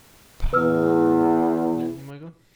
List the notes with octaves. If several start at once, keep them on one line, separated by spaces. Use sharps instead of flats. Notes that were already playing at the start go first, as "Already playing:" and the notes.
E2 B4 E6 F6